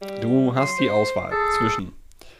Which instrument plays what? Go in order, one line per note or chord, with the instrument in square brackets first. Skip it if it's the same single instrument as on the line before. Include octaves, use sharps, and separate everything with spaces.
[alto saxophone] G3
[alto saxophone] F#3 [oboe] C6
[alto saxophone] C5
[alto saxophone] G#4 [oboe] A4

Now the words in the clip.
Du hast die Auswahl zwischen